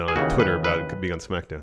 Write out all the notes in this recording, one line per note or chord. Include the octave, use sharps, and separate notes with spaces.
G#4
D#2 C#3 E3 F#4
B4
B4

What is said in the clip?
on Twitter about it could be on SmackDown.